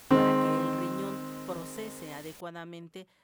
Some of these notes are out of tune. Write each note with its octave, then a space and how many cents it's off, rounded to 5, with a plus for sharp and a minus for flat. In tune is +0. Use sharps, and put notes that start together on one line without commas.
D#3 -10 G#3 +0 C4 +0